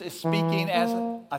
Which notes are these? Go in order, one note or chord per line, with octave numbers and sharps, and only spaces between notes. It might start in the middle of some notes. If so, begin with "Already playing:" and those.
E3
A#3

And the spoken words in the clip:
is speaking as a